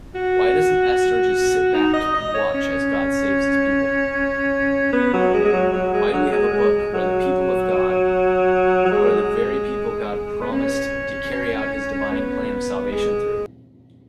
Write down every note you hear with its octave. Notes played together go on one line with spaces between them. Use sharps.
F#4
D#4
D#5
D#5
C#5
C#4
B3
F#3
G#3
G#3
F#3
F#3
G#3
F#3
G#3
G#3
F#3
F#3
G#3
B3
C#4
B3
G#3